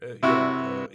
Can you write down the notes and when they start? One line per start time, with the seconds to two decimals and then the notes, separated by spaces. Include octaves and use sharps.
0.23 C3 E4 F#4